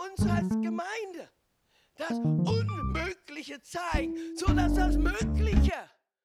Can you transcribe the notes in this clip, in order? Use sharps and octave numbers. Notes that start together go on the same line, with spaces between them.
G#1 G2 G#3 A3
F#3 G#3
A3
A#3
D#3
F3
G#2
D6
C2
C7
E4
F#1 D4
D2
C#2 C#4